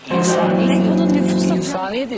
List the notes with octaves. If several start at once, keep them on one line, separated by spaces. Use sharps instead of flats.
G#2 F3 F#4 C5
F#4 C5 D5 D#5 F5 G5
F#2 A#2 E3 F#3 C4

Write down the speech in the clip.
İnsanidir. Peki bunun nüfusla İnsanidir.